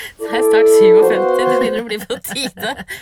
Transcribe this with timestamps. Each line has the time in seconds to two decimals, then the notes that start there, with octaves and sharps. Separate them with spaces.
0.21 E4 A4 D5
1.01 B3 F4 F#4 B4 C5